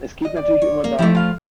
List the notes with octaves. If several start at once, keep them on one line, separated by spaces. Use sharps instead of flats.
D#5
D5
C#5
A#3
F3 A3 E4 G4
F4 F5